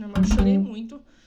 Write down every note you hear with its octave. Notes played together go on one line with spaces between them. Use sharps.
F#3
A3
A#3
G3